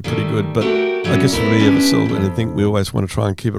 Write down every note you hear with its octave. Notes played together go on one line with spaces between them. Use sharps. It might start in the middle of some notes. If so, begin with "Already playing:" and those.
D#3 G3 A3
A3 F#4 G4 A#4 F#5 G5
E3 F#3 G3 A3 C#4
G3 B3 C4 E4 A#4
C#4 D4 E4 G4 B4
F2 G#2